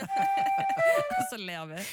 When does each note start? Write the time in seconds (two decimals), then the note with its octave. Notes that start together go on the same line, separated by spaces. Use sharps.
0.09 G5
0.77 E5
0.94 D5
1.10 F#5